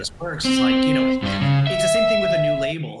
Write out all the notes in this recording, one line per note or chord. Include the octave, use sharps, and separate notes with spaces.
C4
G2 G3
C#3
E5